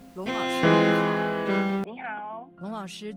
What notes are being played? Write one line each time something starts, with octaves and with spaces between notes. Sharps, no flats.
C4 F4
E3 G#3
G3